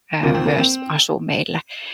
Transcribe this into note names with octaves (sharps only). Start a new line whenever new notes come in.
D2 C3 F3 A#3
C4
A#3
C4